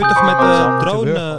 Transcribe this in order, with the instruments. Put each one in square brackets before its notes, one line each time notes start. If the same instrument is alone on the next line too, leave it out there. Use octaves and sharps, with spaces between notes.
[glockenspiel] G#5 D#6 G6
[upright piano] C5 B5 C#6
[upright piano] C4 A#4 [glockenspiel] D6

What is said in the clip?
je toch met moeten drone, wurgen.